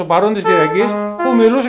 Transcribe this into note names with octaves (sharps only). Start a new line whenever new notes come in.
A4
G#3
F4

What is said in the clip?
ο παρόν της Κυριακής που μιλούσε